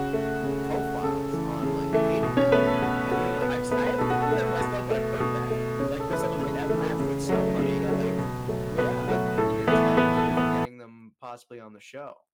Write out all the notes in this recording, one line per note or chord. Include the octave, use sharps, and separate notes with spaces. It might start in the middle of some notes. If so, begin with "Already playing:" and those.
Already playing: C#3 F#4
A3
C#3
A3
C#3 A4
E3 A3
C#3
E3 A3
B2
C#4 C#5
A3 B3 B4
A4
B2 F#4
A3 F#4
B2 B3 B4
A3 B3 B4
B4
B2 A4
F#4
A4
A3
B2
A3
B2
A3
C#3 C#4 C#5
A4
E3 A3 B4
A4
C#3
E3 A3
C#3
F#3 A3
C#3
F#3 A3
B2
F#3 A3
B2 B3 B4
F#3 A3 F#4
A2 A4
E3 A3 B3 B4
A2 B3 B4
A4
E3 A3
B3 B4